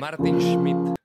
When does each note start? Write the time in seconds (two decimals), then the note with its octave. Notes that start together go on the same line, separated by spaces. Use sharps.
0.19 C#3 F3 A#3 F4